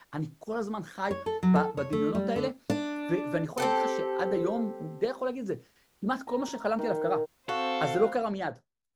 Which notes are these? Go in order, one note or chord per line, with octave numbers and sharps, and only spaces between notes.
C#5
A4
F#3
A4
C#5
A3
G3
D3
D4
C4 G4 A4
A#5
D#3
C4 F#4 A4 C5 F5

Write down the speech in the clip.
אני כל הזמן חי בדמיונות האלה, ו- ואני יכול להגיד לך שעד היום, אני די יכול להגיד את זה, כמעט כל מה שחלמתי עליו קרה. אז זה לא קרה מיד,